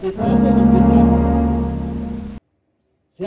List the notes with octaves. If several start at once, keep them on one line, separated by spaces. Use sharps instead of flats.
D2 C#3 F3 G#3 A#3